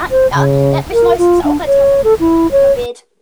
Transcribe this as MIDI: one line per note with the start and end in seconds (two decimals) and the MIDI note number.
0.11 0.27 72
0.33 0.79 49
0.93 1.16 70
1.18 1.39 65
1.44 1.57 62
1.66 2.01 73
2.04 2.14 69
2.20 2.50 64
2.52 2.72 73